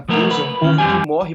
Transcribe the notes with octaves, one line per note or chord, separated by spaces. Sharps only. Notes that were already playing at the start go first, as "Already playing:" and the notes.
F3 A3 B3 A#4
B4
D#3 C#4
F2 G3 G4 G#5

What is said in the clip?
cruz é um povo que morre